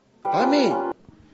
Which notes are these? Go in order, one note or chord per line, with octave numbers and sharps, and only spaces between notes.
G3 B4
C5
A#3 C#4 F4 B4
G3
A#3 C#4 F4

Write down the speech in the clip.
Аминь.